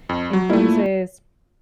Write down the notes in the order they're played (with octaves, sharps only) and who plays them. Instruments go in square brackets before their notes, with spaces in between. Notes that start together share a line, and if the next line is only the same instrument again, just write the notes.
[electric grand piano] F2
F#3
[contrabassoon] A#2 [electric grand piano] A3 E4